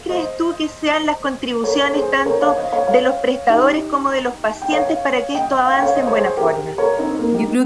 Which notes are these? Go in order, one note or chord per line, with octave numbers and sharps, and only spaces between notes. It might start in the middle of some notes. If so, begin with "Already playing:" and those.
C5 D#5
A#4 C#5
C#5
G#4 C5
A#4 C#5
C#5 F5
C5 D#5
C#5 F5
C#5 F5
D#4 G4
G5
C#5 F5
D#5 G5
F5
G5
C#5 F5
C5 D#5
C#5
G#4 C5
G4 A#4
A#4 C#5
C4 D#4
A#3
D#4 G4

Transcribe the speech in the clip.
crees tú que sean las contribuciones tanto de los prestadores como de los pacientes para que esto avance en buena forma. Yo creo